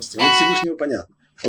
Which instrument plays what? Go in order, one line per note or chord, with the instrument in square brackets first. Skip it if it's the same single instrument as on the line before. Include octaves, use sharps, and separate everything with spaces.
[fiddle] F#4 [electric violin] B5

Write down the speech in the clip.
Со стороны Всевышнего понятно.